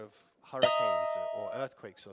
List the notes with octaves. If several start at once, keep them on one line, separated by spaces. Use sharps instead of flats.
D#5 E5 A#5 D#6